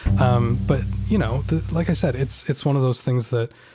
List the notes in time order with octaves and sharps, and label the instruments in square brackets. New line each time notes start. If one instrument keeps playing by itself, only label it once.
[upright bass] B1 G2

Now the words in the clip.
Um, but you know the, like i said it's it's one of those things that